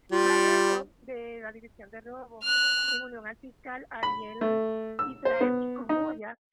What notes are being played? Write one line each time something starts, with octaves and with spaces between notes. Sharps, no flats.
G3 F4
F6 F#6
B5
A3
E6
C5
B3
D#4